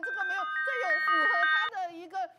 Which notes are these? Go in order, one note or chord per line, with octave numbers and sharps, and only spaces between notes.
G6
G6
D#6
A#6
C#7
A#6
D#6
A#6
G6